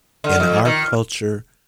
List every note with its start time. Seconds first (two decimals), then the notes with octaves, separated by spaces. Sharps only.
0.24 D3
0.40 F2
0.65 D#3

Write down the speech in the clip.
in our culture,